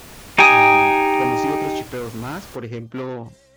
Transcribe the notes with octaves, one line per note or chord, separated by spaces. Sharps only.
D#4 G4 G5 G#5 D#6